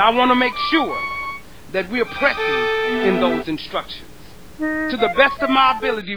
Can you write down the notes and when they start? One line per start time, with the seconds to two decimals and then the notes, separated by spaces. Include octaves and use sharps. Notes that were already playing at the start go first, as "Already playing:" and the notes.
0.17 B5
0.54 D6
0.91 C#6
2.01 G5 D6 D#6
2.37 A4
2.82 B3 G4 E5
4.59 D#4
4.98 F5
5.15 C#6
5.39 E5
5.59 A5
5.81 A4